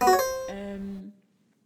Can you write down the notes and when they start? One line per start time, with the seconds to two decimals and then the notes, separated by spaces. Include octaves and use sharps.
0.01 B3
0.07 F#4
0.13 C#5
0.19 C5